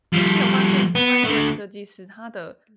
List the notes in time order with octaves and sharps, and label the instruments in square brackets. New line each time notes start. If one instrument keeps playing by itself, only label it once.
[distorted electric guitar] F3 G3
B3
D3 A3